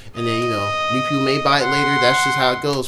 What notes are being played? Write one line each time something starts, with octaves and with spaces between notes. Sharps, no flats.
D#5
F#5 C6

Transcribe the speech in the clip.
And then you know, new people may buy it later. That's just how it goes.